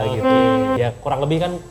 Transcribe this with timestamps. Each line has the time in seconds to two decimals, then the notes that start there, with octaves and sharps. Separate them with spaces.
0.20 C4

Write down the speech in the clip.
Oke. gitu. Ya kurang lebih kan